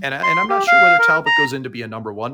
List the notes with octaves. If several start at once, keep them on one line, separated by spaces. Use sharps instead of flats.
C6
G4
F5
A#4
A#5